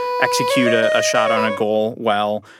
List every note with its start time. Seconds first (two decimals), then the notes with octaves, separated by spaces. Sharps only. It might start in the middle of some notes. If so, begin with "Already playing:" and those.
Already playing: B4
0.50 C#5
0.66 D#5
0.82 D#5
1.14 D#5
1.26 C#5
1.36 B4
1.47 C#5